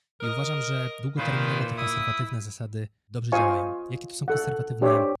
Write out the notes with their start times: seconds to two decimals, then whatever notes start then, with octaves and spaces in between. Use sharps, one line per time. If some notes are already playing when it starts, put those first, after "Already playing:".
0.21 A#4 D#5
1.17 A#2 D#3 B4 C5
1.77 E4 D#6
3.32 F4 C5 D#5 F5 G#5 C#6
4.28 A4 F#5
4.81 D4 G4 C5 C#5 E5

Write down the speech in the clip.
i uważam, że długoterminowo te konserwatywne zasady dobrze działają. Jakie to są konserwatywne